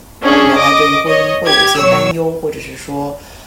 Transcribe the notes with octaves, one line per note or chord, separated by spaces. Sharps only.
C#4 D4 G#4
D#5 D6
C#5 D#5
G4 G#6
B2 F#3 C#5 E6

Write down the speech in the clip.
呃，原来对于婚姻会有一些担忧，或者是说